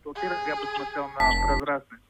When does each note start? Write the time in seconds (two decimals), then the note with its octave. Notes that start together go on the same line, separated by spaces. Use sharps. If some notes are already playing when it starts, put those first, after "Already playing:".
0.16 G#4
1.20 F1 A5 B6